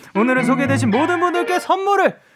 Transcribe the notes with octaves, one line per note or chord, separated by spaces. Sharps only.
E4 F#4
E3 B3 F#5 C7
A2 F3
F#5 G5 B5 C6 G#6 A6
G#4 A#4 D#5
A#4 D5 F5 F6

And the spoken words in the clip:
오늘은 소개되신 모든 분들께 선물을